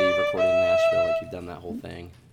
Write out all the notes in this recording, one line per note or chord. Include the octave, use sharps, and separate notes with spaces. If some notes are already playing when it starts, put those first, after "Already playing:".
Already playing: D5
E5